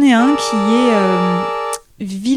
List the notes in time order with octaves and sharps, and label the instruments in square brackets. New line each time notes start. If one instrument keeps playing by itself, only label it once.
[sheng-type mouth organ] G#4 A#4 D5 A5 E6